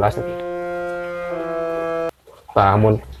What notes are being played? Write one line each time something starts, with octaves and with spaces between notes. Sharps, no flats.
F3
E3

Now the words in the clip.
itu. Tah